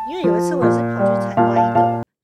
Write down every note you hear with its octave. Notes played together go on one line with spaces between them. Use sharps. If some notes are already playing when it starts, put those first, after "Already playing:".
Already playing: A5
F3
A#2
G3
A#2 F5 A5
F5 A5
A#2 F5 A5